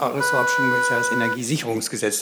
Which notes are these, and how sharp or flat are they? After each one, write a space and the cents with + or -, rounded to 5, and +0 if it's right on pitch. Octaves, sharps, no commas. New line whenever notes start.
B4 -5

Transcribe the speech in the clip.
Ressortabstimmung ist, ja das Energiesicherungsgesetz.